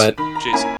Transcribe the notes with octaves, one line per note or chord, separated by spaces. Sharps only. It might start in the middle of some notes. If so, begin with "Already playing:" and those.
D#3 B5
A#5
A#3 C#4 E4 G#5